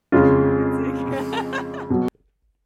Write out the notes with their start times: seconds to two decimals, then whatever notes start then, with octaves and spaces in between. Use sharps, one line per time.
0.12 F2 C#3 G#3 C#4 F4
1.90 B2 F#3